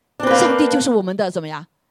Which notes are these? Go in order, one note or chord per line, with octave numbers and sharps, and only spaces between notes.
A#3 C4 D4 B4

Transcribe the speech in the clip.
上帝就是我们的怎么样？